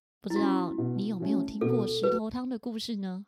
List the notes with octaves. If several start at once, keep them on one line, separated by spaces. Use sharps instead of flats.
E4
F#3 C#4 F#4
B2
F#3 A3 C#4
B2 A4
F#3 B4